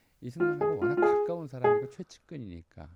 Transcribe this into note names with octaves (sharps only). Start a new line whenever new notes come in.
F4
G#4
F4
F4
G#4
G#4